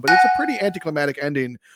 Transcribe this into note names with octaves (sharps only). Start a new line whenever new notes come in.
F#5 G#5 F#6 A#6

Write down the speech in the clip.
But it's a pretty anticlimactic ending